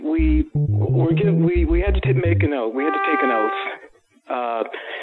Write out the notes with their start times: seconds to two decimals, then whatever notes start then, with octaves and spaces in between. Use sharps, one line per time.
0.19 B1
0.55 D3
0.68 G#2
0.89 C3
1.11 D#3
1.23 E3
1.55 C2
1.70 G#1
1.87 B1
2.05 C3
2.25 G2
2.70 G4